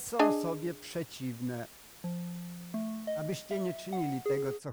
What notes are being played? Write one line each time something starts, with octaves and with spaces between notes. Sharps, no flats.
D4 G#4 D#5
F3
A3
D#5
E5
F#5
G#4